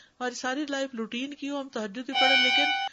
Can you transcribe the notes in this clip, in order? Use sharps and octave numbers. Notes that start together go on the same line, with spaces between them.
F#5 G5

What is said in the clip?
ہماری ساری لائف روٹین کی ہو، ہم تحجد بھی پڑھے لیکن